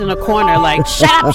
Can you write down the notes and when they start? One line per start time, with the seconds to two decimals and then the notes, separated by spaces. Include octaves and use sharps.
0.09 G4 D5
0.41 G4 A5 D6
0.75 D5
1.08 G4 B5 E6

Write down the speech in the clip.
in a corner, like shut up,